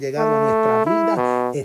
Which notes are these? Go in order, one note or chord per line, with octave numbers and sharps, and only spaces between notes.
A3
E4
B2